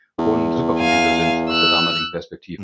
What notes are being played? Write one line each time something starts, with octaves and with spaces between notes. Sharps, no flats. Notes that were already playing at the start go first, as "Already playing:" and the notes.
E2
F5 G#5
E6 F#6